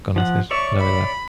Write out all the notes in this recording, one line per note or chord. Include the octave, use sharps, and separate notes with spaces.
F3 F#5
C#5 D5 E5 C#6
B5